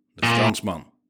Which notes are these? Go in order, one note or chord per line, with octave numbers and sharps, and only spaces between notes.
A#2